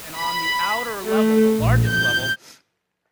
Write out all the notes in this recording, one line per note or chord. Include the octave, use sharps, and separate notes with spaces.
B5
A3
A#1
G6